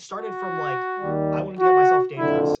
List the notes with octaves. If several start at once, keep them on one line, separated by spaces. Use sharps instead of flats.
F#4
D#2 D#3 G3
F#4
F#1 F2 D3 F3 E4